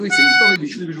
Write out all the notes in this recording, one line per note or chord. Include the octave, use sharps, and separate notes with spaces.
F#5